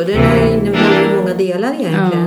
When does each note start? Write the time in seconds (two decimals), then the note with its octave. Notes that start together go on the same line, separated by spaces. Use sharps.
0.14 D2 C3 E3
0.73 E3 A#3 D4 G4 A#4